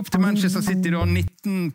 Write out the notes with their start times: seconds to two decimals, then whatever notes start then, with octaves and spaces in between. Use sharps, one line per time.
0.14 F#3
0.27 G#3
0.40 F#3
0.54 G#3
0.67 F#3
0.84 F3
1.01 F#2